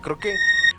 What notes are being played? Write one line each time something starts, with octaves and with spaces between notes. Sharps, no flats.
A#6